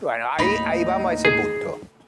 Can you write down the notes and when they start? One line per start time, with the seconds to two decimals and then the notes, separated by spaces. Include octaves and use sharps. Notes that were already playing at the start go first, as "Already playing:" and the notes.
0.39 D#2 A2 D#4 B5
1.25 G#4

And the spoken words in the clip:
Bueno, ahí, ahí vamos a ese punto.